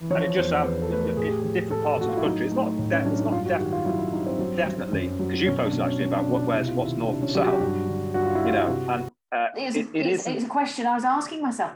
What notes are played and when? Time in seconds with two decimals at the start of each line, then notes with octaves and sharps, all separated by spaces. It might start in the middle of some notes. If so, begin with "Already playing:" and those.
Already playing: E3
0.10 F3 C#5
0.37 E2 C5
0.64 E2 B4
0.82 A4
0.90 A3 B4
1.00 A#4
1.17 A2 G#4
1.28 G4
1.40 F3 G#4
1.71 A2 A4
1.98 A2 F#4
2.08 F4
2.17 E4
2.25 F#3 D#4
2.51 A3
2.79 A2
2.92 C#4
3.05 F#3 D4
3.19 D#4
3.32 G2 F4
3.45 F#4
3.59 D#3 G4
3.72 F4
3.85 F#3 E4
3.99 E4
4.13 G2 D#4
4.26 C4
4.39 F#3
4.66 F#3
4.93 F#2
5.19 F#3
5.46 B2 C#4
5.65 D4
5.73 B2
5.83 C#4
6.01 B2 C#4
6.18 D4
6.27 B2
6.36 D4
6.54 C3 E4
6.67 F4
6.80 D#3 E4
7.08 C3 D4
7.22 C#4
7.35 F#3 G4
7.42 F#4
7.47 G4
7.61 G2 F#4
7.88 D3
8.14 G2 F#4
8.26 F4
8.35 E4
8.41 G3 F4
8.68 C3 F#4